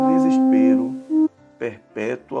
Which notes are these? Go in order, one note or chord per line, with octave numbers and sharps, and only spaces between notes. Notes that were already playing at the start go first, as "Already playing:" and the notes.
Already playing: C4
D#4